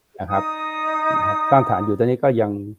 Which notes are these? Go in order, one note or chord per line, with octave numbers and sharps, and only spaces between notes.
D#4 D5 D#6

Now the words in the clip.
นะครับนะครับ สร้างฐานอยู่ตอนนี้ก็ยัง